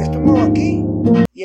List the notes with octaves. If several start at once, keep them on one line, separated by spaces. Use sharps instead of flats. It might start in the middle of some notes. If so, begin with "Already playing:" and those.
Already playing: D#2
A#1 G#2 F3
A2 F3 A#3